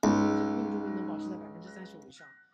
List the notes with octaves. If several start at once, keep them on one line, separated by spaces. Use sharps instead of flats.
C#2 G#2